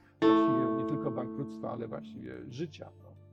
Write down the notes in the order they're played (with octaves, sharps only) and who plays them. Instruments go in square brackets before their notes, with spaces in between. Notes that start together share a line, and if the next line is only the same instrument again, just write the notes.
[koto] A3 [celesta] E4